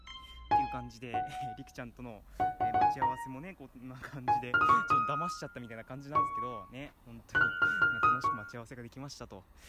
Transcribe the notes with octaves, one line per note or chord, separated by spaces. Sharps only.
G#5
F#5
F#5
F#5
F#5
G#5
A#5
G#5
F6
D#6
C#6
D#6
C#6
F#6
F6
F6
F6
D#6
C#6